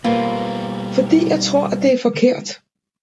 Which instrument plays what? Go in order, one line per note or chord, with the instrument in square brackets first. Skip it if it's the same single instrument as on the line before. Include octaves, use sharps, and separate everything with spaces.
[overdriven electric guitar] B2 G3 [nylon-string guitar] A#3 C4 B4 [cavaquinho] F4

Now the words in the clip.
Fordi jeg tror, at det er forkert.